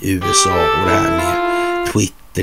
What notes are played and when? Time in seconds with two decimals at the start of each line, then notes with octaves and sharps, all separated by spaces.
0.21 G4
0.53 A4
0.86 E4
1.18 F4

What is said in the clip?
USA och det här med Twitter